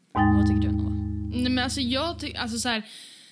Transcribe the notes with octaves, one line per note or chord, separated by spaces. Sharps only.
D#2 G#2 G#3 D#4 G5 A6